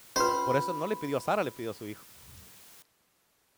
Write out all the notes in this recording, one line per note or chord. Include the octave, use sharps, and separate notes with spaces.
C#4 F4 B4 C5 B5